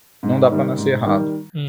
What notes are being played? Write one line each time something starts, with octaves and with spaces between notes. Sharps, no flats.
G#2
D#3 G3
G#2
D#3 G3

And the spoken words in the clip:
Não dá para nascer errado. Uhum.